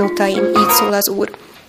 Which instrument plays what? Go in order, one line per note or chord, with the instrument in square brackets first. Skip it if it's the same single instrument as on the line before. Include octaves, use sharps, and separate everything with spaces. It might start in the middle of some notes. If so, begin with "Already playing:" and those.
[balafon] D#4 F4
A3 F4 C5
[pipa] F#4 [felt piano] D#6
[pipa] A#3 B3 A#4 [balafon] B5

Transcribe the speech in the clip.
utaim, így szól az Úr.